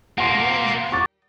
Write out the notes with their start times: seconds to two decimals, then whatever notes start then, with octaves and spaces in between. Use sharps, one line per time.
0.18 B2 A#3 F#5 C6 C7
0.92 C#6 D6 A6